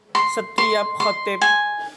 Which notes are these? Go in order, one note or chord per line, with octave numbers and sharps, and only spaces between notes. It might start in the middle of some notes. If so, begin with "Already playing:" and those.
C6
C6
C6
G#5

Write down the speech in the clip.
setiap khotib